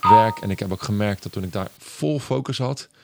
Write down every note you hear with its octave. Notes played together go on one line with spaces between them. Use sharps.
A#5 B5 D#6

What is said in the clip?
werk. En ik heb ook gemerkt dat toen ik daar vol focus had...